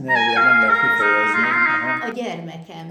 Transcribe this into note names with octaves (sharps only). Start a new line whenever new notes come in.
A#5
G#5
G#5
F5
A#4
D#4
F4
D#4
F4
D#4
D#4